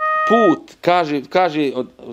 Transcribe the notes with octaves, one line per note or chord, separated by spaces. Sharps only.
D#5